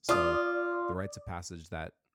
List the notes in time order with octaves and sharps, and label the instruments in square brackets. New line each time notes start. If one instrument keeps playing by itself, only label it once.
[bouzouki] F4 [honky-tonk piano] D5 D#6